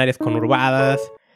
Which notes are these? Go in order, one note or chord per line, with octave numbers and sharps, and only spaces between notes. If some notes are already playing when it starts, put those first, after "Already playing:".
D#4
A4 C#5